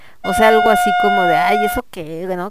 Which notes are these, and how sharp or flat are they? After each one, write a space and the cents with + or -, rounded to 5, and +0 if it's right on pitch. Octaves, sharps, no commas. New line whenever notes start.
F5 +45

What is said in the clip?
O sea, algo así como de, ay, eso qué, ¿no?